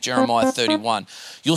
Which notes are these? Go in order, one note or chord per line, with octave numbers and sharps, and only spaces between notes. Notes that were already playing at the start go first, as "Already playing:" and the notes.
C4
C4
D#4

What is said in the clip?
Jeremiah 31, you'll